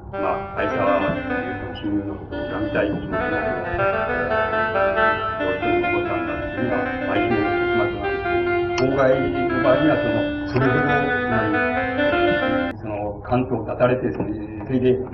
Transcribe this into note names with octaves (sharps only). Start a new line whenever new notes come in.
G3
A3
C4
D4
D4
C4
B3
D4
A3
B3
B3
A3
F3
G3
A3
B3
A3
A3
G3
A3
D4
F4
F4
E4
D4
D4
C4
B3
C4
D4
F4
G4
F4
G4
F4
F4
F4
D4
F4
F4
E4
D4
A3
B3
B3
B3
A3
B3
C4
D4
F4
D4
C4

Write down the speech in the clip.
まあ、愛沢っていうその親友のことを恨みたい気持ちも、その、どうしても残ったんだっていうのが、まあ、いじめの結末なんですけども、妨害の場合には、その、それほど、つまり、えその、関東を断たれて、それで、